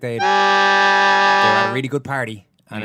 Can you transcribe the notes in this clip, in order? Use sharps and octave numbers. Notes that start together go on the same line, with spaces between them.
G3 G#5